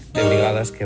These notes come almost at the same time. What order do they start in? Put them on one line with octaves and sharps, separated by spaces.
D#4 A#4 C#5 G3